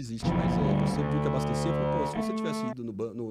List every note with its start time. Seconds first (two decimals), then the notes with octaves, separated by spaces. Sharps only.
0.23 F#1 B1 E3 F3
0.61 D2 D3 G3
0.94 D2
2.16 A3